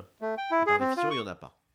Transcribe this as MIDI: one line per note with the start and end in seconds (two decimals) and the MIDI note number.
0.21 0.35 57
0.38 0.51 79
0.51 0.63 64
0.67 0.76 68
0.80 0.93 60
0.97 1.09 65
1.11 1.20 85